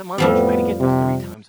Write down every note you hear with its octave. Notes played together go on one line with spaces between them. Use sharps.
F2 A2 F3 G3 B3
C3